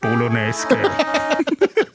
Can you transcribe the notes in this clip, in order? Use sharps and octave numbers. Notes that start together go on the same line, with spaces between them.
G4 G#4 G5
A3
G#4 G#5
E4
D#4 D#5
C#4
C#4
C#4